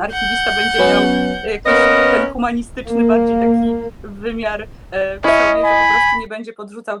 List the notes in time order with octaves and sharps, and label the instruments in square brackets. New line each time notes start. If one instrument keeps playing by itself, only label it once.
[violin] F#5 G6
[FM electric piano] F#3 B3 C#4
[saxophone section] A#3 B3 C#4 A#4 B4 D#5
[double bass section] A#3
[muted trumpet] C#4 [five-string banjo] E4 E5 [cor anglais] D#5
[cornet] G#5 [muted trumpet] B5